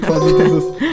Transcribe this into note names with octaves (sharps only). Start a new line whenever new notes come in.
B4
C5
F#4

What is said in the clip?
quasi dieses,